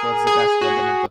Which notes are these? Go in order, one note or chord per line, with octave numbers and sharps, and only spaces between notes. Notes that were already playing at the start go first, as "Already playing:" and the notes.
Already playing: G#4 A#4
G#4
F#4